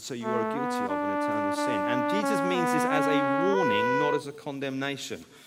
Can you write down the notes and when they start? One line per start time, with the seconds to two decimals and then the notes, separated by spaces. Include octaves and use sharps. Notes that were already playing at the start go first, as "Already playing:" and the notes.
0.23 A3
0.57 B3
0.89 D4
1.56 D4
2.22 C#4
2.55 B3
2.89 C#4
3.55 B4